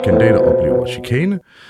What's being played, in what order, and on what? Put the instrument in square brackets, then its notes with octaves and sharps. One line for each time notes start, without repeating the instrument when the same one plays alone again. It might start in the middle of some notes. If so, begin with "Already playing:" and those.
Already playing: [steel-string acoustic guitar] C3 F3 B3
[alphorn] A2
B2
B2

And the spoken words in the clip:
kandidater oplever chikane.